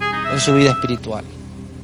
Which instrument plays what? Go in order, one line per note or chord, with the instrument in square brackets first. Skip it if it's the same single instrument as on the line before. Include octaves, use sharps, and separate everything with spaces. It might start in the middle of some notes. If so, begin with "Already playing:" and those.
[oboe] G#4
D#4
E5
E5